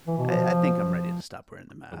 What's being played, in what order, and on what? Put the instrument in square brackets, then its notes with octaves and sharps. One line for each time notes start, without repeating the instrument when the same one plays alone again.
[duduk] E3
B2
F3